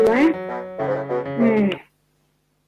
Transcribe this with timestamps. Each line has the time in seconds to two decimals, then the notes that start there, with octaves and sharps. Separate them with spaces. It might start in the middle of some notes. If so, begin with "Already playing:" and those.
Already playing: F#3
0.19 B2
0.34 F#3
0.49 B2
0.79 A2 C#3
0.87 G#2
0.95 A2
1.09 B2
1.25 C#3
1.40 C3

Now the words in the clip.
quá. À,